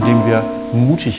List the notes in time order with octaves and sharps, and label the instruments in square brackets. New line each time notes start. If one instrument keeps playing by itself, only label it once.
[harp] A#3 C4 D4 E4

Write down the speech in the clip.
dem wir mutig